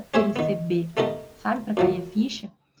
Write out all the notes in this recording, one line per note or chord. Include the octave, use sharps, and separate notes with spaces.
C#4 G4 G#4 C5 C#5 E5
D#3 B3
A3 B3 D#4 G4 A#4
F#2 F3 F#3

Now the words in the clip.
perceber, sabe, para cair a ficha.